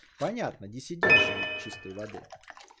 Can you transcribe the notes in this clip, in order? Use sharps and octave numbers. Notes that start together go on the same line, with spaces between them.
A6
D#7
F#7